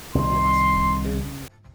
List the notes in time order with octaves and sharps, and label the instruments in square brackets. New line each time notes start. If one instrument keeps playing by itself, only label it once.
[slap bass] C2 D#3 [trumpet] C6